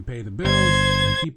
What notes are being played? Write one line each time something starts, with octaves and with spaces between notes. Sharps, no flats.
G1 C5 G#6